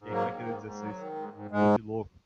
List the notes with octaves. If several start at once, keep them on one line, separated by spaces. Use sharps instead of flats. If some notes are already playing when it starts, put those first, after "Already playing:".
Already playing: G#2
F#3 A#3
D#3
G#2
G#2
F#3
D#3
G#2
G#2
G#2 G#3